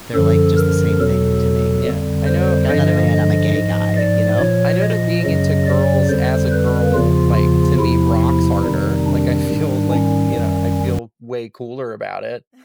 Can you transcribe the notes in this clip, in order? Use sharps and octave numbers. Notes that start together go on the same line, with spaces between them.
F#2 D3 F3 A4
A#4
E2 B2 F#3 A4
F2 D3 G3
C5
G2 D3 F3 D#5
D#5
G#2 F3 D#5
D5
A#2 F3 C#5
D#5
F#2 C#3 F#3 D#5
D5
F2 D3 G3 C5
B4
E2 C#3 F3 F4
F4
E2 C3 F3 E4
F2 C3 D#3 G3 D#4
D4
G#2 D#3 G3
C#4
F#2 D#3 G3